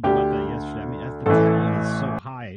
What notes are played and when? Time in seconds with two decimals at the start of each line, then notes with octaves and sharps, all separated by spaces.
0.03 D2 D3 G4
1.26 A1 A2 E3 A4